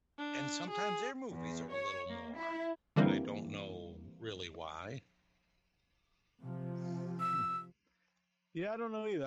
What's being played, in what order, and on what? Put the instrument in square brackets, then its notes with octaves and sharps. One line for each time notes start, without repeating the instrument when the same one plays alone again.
[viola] D4
G#4
[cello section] E2
C#5
A#3
E4
[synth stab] D3 E3 G3 A#3 C4
[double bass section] C3 F3
[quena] E6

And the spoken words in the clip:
and sometimes their movies are a little more, and I don't know really why. Yeah, I don't know either.